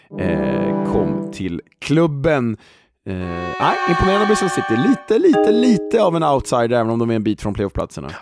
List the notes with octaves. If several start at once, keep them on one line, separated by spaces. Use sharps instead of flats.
D3 E3 G3
F#4
D5 G5 C#6
D#4 G#4 D#5 G5